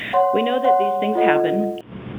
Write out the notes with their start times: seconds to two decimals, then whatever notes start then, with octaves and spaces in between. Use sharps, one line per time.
0.13 C#5 F#5 C6
0.65 C#5 F#5 C6
1.15 F4 A4 D#5 F#5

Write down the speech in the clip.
We know that these things happen,